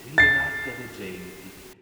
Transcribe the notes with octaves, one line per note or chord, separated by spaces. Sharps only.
A6 C7